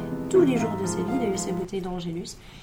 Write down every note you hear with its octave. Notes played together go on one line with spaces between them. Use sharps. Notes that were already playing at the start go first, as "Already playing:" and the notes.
Already playing: F2 C3 E3 G#3 B3 D#5
F2
C3 E3 G#3 B3
F5
G#2 E5
F3 G#3
G#2 F5
F3 G#3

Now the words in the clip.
Tous les jours de sa vie, il a eu sa bouteille d'Angélus,